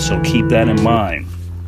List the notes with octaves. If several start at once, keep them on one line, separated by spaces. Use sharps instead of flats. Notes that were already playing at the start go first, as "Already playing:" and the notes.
Already playing: D2 D3 E3 A3 E4 B4
D2 D3 A3 E4 B4